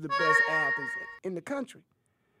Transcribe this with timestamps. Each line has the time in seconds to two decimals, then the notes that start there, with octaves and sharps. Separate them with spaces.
0.10 C#5
0.19 A#4
0.28 A#5